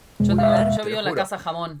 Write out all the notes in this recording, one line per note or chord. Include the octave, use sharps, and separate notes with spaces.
E2 B2 G#3
F5
E5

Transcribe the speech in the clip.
Yo, tengo- a ver. yo vivo en la casa jamón.